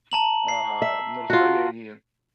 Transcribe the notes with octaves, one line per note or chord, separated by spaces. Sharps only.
A5 A#5 F#7
C7
E5
F4 F#4